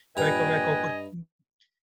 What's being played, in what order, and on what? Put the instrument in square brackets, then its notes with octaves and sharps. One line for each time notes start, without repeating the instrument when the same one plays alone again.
[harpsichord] G2 A#5 [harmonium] A#2 B4 G5 [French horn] D#5 [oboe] G#5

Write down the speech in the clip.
vai, vai kaut kur